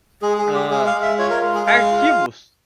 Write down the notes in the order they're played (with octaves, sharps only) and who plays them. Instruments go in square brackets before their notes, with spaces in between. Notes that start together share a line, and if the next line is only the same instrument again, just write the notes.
[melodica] G#3 G#4
G#4
G#3
G4
G#3 G#4
F5
G#3
E5
F4 C#5
A#4
G#3
G#4
G#3 F5
F4